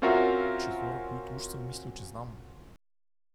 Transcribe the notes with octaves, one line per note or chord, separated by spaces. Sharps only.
C4 C#4 F4 F#4 A#4 E5